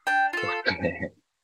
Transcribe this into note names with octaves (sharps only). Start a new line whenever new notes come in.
D4 G5
F4 A4